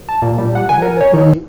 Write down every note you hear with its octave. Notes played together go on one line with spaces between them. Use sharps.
A5
A#2
G3
F#5
G#5
A#4
C#5
D#3